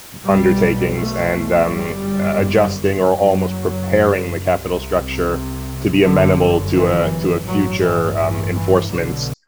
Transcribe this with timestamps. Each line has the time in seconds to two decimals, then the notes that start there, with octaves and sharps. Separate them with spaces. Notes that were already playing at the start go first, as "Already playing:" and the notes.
0.24 B1 B2 G3
0.97 A3
1.68 G1 F#2 G3
3.13 F#1 F#2 F#3
4.57 C2 C3
6.01 G1 F#2 D3
6.73 E3
7.45 A1 G2 F#3
7.81 E3
8.17 E3
8.53 E3
8.89 B1 B2 D3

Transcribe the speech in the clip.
undertakings, and um, adjusting or almost preparing the capital structure to be amenable to a to a future um, enforcement